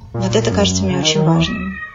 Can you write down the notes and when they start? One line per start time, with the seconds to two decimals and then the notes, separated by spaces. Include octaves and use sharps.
0.14 A#2
0.51 F#2
0.90 C#3
1.03 D#3
1.15 D#3
1.28 E3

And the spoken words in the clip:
Вот это кажется мне очень важным.